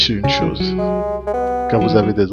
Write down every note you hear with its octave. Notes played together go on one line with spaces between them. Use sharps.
C#3 C#4
E3
F#3
G#3
G#3
B3
F#3
E3
F#3